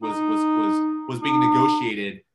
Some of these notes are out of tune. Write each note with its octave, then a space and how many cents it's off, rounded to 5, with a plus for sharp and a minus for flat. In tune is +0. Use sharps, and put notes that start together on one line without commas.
D#4 -5
D#4 -45